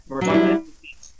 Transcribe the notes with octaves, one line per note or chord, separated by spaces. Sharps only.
F#3 G3 D4 E4